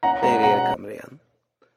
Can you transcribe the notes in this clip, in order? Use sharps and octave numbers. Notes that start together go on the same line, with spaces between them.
C#4 F#5 A#5
G#3 F#5 A#5
B2 F#5 A#5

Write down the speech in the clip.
säger Erik Hamrén.